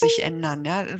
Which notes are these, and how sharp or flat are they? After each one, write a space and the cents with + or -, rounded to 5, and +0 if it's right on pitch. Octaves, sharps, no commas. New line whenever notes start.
A#4 -15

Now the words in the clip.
sich ändern. Ja,